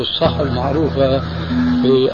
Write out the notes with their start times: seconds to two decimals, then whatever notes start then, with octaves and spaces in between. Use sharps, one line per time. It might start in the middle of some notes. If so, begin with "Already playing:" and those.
0.25 E2 A#2 E3
1.50 B3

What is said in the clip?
الصحة المعروفة في